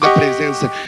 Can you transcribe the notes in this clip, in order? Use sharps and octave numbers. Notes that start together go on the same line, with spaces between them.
G4 D#5 F#5 C#6 D6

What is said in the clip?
da presença.